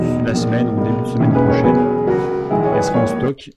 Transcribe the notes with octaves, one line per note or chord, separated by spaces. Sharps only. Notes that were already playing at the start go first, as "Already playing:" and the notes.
Already playing: E1 E2 B2 F#3 D#4
A#1 A#2 A#3
C#2 B2 A#3
E1 D#2 D#3 C#4 E4
G#4 B4
A#4 C#5
E2 C#3 F#3 B3 G#4 B4
C#2 C#3 F#3 F#4 A#4
A#1 G#2 D#3 G#3 E4 G#4
C#5
G#4 B4
A#1 A#2 A#3 A#4 C#5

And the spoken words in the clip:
la semaine ou début de semaine prochaine, elle sera en stock.